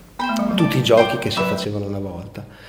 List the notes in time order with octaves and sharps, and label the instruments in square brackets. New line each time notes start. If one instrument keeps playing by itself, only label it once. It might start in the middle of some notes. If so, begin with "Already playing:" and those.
[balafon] B3 [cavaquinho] C5 G5 B5
[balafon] A3
G3
F#3
[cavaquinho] D5 A5 D6
C5 G5 D6
[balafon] F#3 [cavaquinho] B4 E5 B5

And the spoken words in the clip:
tutti, i giochi che si facevano una volta.